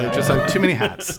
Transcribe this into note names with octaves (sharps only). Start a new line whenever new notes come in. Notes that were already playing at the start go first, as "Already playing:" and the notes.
C#3 F#3 A3 C#5
D5
D5
D#5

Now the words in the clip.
yeah, yeah, just yeah. like too many hats.